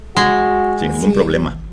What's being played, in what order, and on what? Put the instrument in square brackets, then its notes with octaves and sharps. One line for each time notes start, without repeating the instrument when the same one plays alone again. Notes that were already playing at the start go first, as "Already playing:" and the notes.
[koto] G#3 [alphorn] F#4